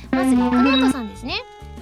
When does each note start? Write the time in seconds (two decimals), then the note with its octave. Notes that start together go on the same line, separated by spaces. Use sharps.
0.13 C4
0.32 B3
0.52 B3
0.64 C#4
0.71 C4